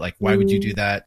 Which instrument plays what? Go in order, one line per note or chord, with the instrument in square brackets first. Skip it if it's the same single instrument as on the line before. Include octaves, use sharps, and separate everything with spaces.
[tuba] G3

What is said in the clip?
Like why would you do that?